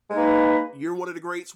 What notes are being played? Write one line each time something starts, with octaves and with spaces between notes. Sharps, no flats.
G#3 A#3 D#4 B4